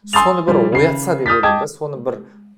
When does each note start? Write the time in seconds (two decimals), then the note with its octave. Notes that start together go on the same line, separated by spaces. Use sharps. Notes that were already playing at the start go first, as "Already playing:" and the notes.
0.13 G#5 C6 D#6 E6 A6 F7
0.48 A#2 F3 G3
0.72 C#3 C7
1.26 D#6 F6 G6 A6 B6
1.43 D#5 G5 A5 D6 D#6 G#6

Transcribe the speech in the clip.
Соны бір оятса деп ойлаймын да соны бір